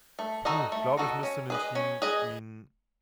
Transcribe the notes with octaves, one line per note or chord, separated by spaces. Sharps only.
A3
D#4 F#4 A4 D#5
A3
D#4 F#4 A4 D#5
C#4
G#4 B4 D#5
C#4
G#4 B4 D#5